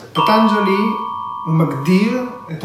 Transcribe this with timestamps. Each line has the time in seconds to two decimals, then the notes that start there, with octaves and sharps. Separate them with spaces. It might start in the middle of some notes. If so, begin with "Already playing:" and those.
0.15 A#5 B5 C#6 D6 G7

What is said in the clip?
פטנג'לי, הוא מגדיר את